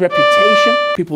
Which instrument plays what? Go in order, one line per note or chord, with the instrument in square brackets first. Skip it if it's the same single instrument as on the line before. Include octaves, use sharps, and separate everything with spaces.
[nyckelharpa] D5